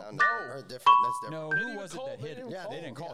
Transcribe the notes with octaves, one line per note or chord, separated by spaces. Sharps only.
D6 F#6 A6 A#6
B5 C#6 E7 G7
G6